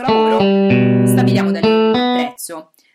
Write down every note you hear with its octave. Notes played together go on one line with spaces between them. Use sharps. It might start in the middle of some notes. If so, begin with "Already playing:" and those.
A3
G3
B2
A3
B3